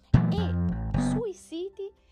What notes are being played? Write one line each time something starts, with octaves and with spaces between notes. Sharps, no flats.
A#2 E3 F#3 A3
F2 F3
A1
F#1 B3